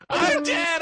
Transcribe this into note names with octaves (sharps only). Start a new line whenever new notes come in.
F4
D#4
D4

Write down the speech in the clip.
I'm dead.